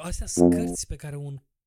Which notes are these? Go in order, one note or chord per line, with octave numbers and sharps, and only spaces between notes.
F2